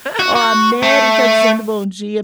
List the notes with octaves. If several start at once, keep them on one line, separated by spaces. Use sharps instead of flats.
F#4
F#4
A3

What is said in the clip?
Ó, a Mary tá dizendo bom dia.